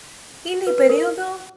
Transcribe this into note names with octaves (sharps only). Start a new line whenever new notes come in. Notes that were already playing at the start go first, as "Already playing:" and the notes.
B4
B4
A#4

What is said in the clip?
Είναι η περίοδο